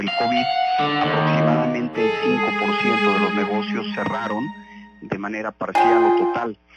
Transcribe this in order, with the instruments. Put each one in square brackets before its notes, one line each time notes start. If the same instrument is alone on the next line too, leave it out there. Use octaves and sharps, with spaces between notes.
[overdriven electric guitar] F5
F#5
D3
D#2
[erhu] G#4 [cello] A4
[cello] G#3
[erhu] A#5
[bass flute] F4 [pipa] G#4 G5